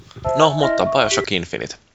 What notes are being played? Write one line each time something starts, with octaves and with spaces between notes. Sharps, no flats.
C5 E5 A5 E6
E5 G#5
E4 D#5 E5 C6 F6 A#6
E5 C#6
G4 B6